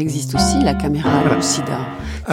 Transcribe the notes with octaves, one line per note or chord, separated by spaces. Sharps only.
C3
D2 G3 F4 F#5
C#2 F#2 C4 D4 A4
E5
D2